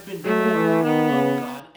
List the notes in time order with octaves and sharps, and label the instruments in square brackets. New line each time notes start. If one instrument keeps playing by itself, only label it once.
[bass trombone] F#3 [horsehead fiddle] A3
[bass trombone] E3
[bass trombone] D#3 [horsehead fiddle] B3
[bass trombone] C#3